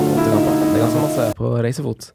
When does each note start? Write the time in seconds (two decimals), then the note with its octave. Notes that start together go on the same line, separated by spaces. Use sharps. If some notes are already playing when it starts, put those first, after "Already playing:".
Already playing: D3 F#3 A3 F4
0.17 E4
0.32 D#4
0.47 D#4
0.62 D#4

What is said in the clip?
åtte kamper. Det er ganske må- masse på reisefot.